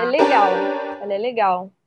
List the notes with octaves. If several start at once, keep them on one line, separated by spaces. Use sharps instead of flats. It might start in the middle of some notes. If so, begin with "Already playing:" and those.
C#4 D4 G4 A#4 B4